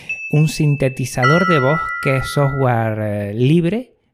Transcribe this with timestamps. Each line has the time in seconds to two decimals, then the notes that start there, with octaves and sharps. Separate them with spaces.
0.09 E7
1.23 E6 F6 B6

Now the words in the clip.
un sintetizador de voz que es software libre